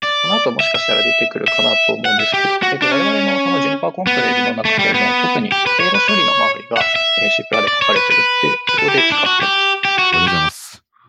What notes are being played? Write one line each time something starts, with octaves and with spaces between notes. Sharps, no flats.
D5
E5
E5
E5
F#5
E5
G4
F#4
D4
C#4
B3
A3
G3
B3
G4
B4
C#5
B4
C#5
F#5
E5
E5
D5
D5
C#5
B4
B4
B4
A4
G4
E4
D4
F#4
G4
G4
F#4
F#4
G4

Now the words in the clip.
この後もしかしたら出てくるかなと思うんですけど、えっと、我々のその Juniper コントレールの中でも特に経路処理の周りが えー C プラで書かれてるので、そこで使ってます。ありがとうございます。